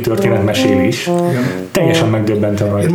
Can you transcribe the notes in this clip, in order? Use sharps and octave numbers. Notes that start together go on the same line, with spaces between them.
G3
C4
F3
F#2
E3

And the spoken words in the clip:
történetmesélés. Igen. Teljesen megdöbbentem Én rajta.